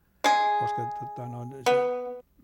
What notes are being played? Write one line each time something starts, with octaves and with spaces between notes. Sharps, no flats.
G#3 G#4
B3